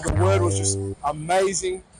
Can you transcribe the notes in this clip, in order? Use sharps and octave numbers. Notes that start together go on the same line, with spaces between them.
G2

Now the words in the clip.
The word was just amazing.